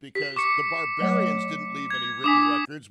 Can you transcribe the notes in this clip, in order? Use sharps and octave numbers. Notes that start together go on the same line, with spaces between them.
G4 B6
C#6 D6 C#7
F#3 A3 C#5
G#6
D4 G#5 D6 D#6 B6